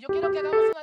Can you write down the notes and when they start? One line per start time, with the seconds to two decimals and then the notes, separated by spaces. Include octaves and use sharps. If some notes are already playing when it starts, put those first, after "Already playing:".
0.09 G4
0.23 G4
0.53 A4